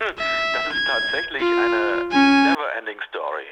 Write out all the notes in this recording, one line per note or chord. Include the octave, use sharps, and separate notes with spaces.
E5
G#6
F4
C#4 G#5